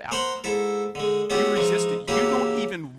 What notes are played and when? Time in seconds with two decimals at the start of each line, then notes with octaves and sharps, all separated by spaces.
0.11 A#4 C5 F#5 B5 C6
0.44 G#2 E4 A4
0.95 D3 G#3
1.30 G#3 B3 C#4 E4 F#4 G4
1.56 E3 F3 G#3 D#4
2.08 C#3 E3 A#3 E4 F#4 G4